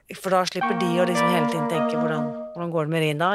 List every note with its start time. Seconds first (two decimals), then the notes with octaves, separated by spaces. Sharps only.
0.61 A#3 G5 C#6
1.15 D5 B5
1.74 D#5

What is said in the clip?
For da slipper de å liksom hele tiden tenke hvordan, hvordan går det med Rina,